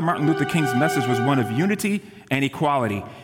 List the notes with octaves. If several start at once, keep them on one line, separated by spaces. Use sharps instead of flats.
G4 F#5 G5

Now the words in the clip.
Martin Luther King's message was one of unity and equality.